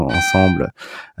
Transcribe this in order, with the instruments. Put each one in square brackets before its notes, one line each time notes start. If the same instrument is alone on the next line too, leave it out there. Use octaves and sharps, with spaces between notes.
[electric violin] G5